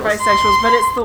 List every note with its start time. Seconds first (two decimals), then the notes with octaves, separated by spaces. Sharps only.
0.22 C6